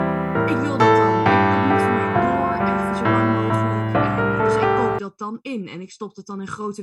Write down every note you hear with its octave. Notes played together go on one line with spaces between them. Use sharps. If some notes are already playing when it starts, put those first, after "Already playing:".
Already playing: E2 G3 C4 E4
A2 A#4
A2 A4
G2 G4
A3 G4
D2 F4
G3
A2
A2
C2 D4
A#4
A3 A4
G4